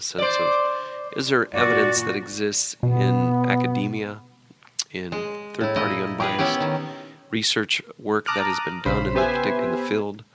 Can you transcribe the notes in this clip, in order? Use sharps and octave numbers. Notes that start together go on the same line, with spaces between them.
C5 D5
A#2 F#4 D5
B2 B3
G#3
A2 E4
A#2 E4 D#5
G4 G#4 B4
B3 C#4 E4 G4
D#3
A5 A#5 D6 D#6 F6 F#6
A#1 C#3 C5 B5
B3 G4 B4 C5 E5 G#5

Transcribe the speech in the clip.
sense of is there evidence that exists in academia, in third party unbiased research work that has been done in the partic- in the field,